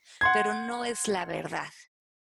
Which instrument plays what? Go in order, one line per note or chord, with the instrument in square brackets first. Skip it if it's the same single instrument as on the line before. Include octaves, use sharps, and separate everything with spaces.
[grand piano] F#5 C6 G#6